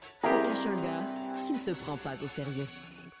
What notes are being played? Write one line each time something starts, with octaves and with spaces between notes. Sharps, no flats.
C2 G2 C4 E4 G4 G#4 A#4 A#5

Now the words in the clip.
se cache un gars qui ne se prend pas au sérieux.